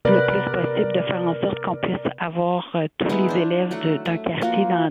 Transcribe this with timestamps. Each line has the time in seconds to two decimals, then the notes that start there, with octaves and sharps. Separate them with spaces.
0.05 C3 B3 A#4 B4 D5
3.09 G#3 B3 D#4 E4
3.29 D4 C5
3.71 F#3 A3 A4 F#5
4.05 A3
4.41 F3 A#3 F4 F#4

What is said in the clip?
le plus possible de faire en sorte qu'on puisse avoir euh, tous les élèves d'un quartier dans,